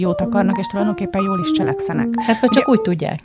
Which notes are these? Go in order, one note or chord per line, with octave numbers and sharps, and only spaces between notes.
D5
A#3
A#5
F4
D#6
D#4
G4
A#3
A5
D#6
A4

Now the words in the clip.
jót akarnak, és tulajdonképpen jól is cselekszenek. Hát vagy csak Ugye, úgy tudják,